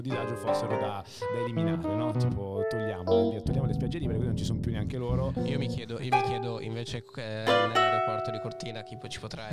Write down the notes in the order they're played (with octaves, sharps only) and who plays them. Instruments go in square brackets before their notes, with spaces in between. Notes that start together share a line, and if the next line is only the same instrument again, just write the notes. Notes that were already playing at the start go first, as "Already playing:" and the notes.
[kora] G2 G#4 C5
D3 G3 C4
C3 A#4
[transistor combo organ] B4
E3
D#4
B2
[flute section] A4 E5
[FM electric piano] A#3 E4 [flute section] A#4 C#5 G5
[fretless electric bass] D#1 G#1 C3 B3
D#1 F2 G3
B1 F2
A#2 F3 B3
[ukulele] G4 G5 G#5
[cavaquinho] F4 B4 D5 F5
F#4 E5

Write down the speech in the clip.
disagio fossero da, da eliminare, no? Tipo togliamole, via, togliamo le spiagge libere, così non ci sono più neanche loro. Io mi chiedo, io mi chiedo invece eh, nell'aeroporto di Cortina chi ci potrà